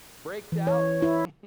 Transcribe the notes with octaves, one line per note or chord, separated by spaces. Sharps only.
E3
C#5
E4